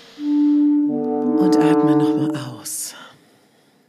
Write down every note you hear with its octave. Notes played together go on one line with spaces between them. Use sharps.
D4
D3 B3
D#4